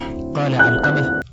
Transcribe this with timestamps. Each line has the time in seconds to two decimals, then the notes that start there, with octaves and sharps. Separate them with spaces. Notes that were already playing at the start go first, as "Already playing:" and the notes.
Already playing: D3 F#3 A3 C4 E4
0.59 F#6
0.83 F#6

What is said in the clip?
قال علقمة